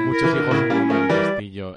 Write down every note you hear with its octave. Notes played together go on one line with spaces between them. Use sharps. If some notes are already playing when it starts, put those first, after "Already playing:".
Already playing: E4
A#4
E3
A#4
D3
A2 C#3 E4
G3 A#3 C#4
F3 A3 A#4
E3 G3 D5